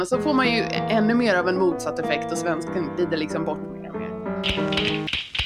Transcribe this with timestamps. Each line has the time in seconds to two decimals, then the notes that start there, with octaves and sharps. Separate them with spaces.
0.12 E2 G#3
0.44 E3 A#3
0.76 E2 A#3
1.08 C#3
1.40 A2 B3
1.56 C#4
1.71 A2 B3
1.87 B3
2.03 E3 A#3
2.35 E3
2.67 G2
2.98 G2
3.30 E3 G3
3.62 E3
3.93 F#2 A3
4.25 F#2 G3
4.57 D#3 G3
4.79 G#3
4.89 D#3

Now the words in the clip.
Och så får man ju ännu mer av en motsatt effekt och svensken glider liksom bort mer och mer.